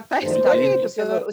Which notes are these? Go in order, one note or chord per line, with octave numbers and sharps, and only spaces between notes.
G2 D#3 A3 D4 C5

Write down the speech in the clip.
está escolhido. O senhor, o